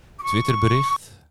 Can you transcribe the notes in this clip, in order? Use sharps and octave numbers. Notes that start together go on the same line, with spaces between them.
D6
C#6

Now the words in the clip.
Twitterbericht